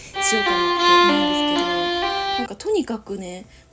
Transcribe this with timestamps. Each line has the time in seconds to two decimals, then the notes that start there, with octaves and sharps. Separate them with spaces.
0.15 G4
0.46 F4
0.78 F4
1.09 D4
1.56 F4
2.03 G4